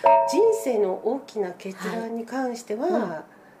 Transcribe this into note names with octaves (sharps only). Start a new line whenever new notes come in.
C#5 E5 A#5